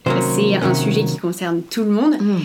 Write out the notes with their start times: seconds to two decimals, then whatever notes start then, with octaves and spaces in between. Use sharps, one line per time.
0.06 C3 D#3 F#3 A#3 C#4 C5
0.61 C3 D#3 F#3 A#3 C#4